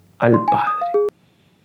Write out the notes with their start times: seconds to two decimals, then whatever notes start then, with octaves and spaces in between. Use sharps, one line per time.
0.22 D5
0.34 C6
0.48 G#5
0.67 D#6
0.81 F5
0.94 G#4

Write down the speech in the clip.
al Padre.